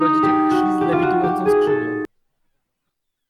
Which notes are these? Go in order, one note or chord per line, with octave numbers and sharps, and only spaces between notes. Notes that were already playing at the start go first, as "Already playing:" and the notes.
Already playing: D#4
G4
F#4
G4
F4
F#4
G4
G#4
A4